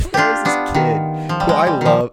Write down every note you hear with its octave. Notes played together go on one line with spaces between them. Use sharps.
D4 F4 G4
B3 D4
D#3
F3
G3
G#3
G3
D#3 F3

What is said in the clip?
there was this kid who I love.